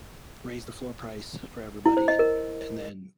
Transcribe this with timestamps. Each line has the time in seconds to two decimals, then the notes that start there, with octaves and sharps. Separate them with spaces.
1.86 E4
1.97 C5
2.08 D#5
2.19 A#4